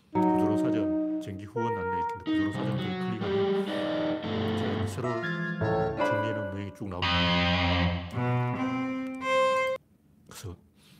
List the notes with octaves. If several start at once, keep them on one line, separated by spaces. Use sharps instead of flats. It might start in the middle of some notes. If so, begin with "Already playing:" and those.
F#3 D#4
A#4
D#4
C3 G3
F#3
G3 G#3 G4
D#4 B4 D5 D#5
G2 B2 D3 A3 F4
F4 E5 D6 A#6 B6
E3 F3 G#3 F6 G#6 A6
C#2 A2 A3 C#5
C#4 D4 C5 B5
F2
B2
C4
C5